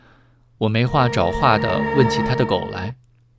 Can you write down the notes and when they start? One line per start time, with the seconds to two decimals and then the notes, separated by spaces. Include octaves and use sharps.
0.90 D2 A#4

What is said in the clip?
我没话找话的问起他的狗来，